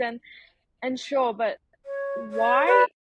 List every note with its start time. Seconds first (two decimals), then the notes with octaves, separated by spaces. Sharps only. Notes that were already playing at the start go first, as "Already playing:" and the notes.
1.86 C#5
2.32 C#5
2.67 B4 D5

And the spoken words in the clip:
and and sure but why